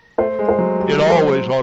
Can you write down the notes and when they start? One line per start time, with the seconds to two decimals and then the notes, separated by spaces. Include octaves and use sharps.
0.18 A3 C5
0.39 G#3
0.49 C5
0.59 F#3
0.80 G4
1.10 C5